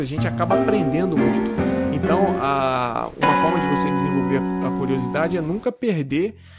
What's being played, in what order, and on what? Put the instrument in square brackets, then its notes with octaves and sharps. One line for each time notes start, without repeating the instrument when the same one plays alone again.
[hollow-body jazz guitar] A#2
C4 C#4 G4 A#4 E5 G5
A3 C#4 D4 F4 G4 A#4
F2 G3 B3 C4
F#3 G3 C#4 F4
[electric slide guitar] F#3 C#4 B4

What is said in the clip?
a gente acaba aprendendo muito. Então, a, uma forma de você desenvolver a curiosidade é nunca perder